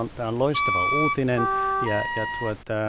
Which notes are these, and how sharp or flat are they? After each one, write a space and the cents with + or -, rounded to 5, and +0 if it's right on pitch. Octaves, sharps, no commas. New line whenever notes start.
D6 -35
G4 -15
A#5 +40